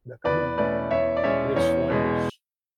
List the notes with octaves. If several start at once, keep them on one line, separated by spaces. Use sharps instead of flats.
E2 B4 D5
B2 A3 C#4 B4 D5
E2 C#5 E5
D5
B2 G#3 C#4 C#5 E5
E2 C#5
B2 G#3